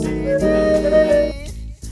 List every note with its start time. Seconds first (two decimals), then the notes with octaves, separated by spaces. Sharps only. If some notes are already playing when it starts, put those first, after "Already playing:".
Already playing: D#3 F#3 A3
0.25 C#5
0.41 G3 A#3 D#4 G#4 D#5
0.83 D5
0.91 F#3 A#3 D#4 D#5
1.08 D5